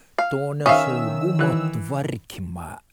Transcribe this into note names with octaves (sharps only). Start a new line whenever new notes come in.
F5
D#3 C#4 E5 F5 D#6 E6
E3 F#6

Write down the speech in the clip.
to nesaugumo tvarkymą